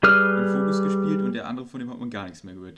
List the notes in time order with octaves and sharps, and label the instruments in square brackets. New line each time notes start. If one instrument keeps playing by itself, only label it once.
[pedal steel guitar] G3 G#4 B4 D#6 F6